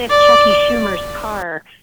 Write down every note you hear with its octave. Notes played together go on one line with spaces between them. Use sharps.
D5